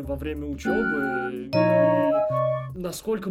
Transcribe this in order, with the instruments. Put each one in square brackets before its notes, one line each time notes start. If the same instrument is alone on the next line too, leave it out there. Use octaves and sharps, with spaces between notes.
[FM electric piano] D2
[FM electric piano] A3 C#4 F#4 [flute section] G5 F6 F#6
[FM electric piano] A#2 F3 D#4 [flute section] E4 C#5 A#5 [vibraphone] D#5
[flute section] E5 G#5 E6
[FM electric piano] C3 [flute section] D5 C#6